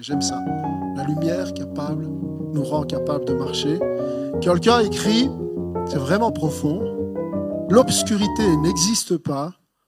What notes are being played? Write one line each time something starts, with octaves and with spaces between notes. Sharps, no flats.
F#2 F#5
F#2 F#5
D#3 F#5
F#2 G#5
F#2 G#5
F#2 G5
F#2 D5
D#5
F#2 D5
F#2
F#2
D#3
F#2
D#3
D#3
B2 C5
E2
B2 C5
B2
E2 A#4
B2 A4
B2 G#4
B2 C#5
C#3 D5
C#3
E2 A#4
E2
E2 G4
E2 G#4
E3 A4
E2 A4
F3 G#4
F2
F3 A4
F2 C#5
F2 D#5
D3
F2 B4
D3
G2 A#4
G2 A#4
E3 B4
G2 D5
E3 D#5
G2
F5
G2
E5
G2
D2 A#5
D2
B5
C#3
B5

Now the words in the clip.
J'aime ça. La lumière capable nous rend capables de marcher. Quelqu'un écrit, c'est vraiment profond, l'obscurité n'existe pas,